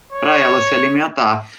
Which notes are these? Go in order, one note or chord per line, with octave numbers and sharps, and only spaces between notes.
C#5